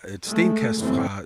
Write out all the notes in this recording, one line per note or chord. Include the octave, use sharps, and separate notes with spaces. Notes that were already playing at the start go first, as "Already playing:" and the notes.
G#3 A3
G1 F#2 D3 E3 A3 C4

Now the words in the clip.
et stenkast fra